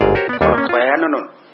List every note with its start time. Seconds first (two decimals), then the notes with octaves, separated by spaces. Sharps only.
0.01 G1 G#2 G#4 D5 F5
0.15 F#4 G4 A#4 C5 C#5
0.29 B3 D5
0.41 D#2 G3 D4 C#5 G#5
0.54 A#3 C#4
0.69 F4